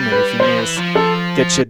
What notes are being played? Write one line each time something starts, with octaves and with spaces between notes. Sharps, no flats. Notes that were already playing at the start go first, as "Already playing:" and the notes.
Already playing: G3
B4
F3 C5
E3
F3
A4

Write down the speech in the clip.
me define es get shit